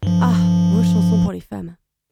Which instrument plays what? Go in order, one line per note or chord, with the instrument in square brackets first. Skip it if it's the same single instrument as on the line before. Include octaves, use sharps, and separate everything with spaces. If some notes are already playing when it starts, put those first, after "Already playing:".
[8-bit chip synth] G2 F3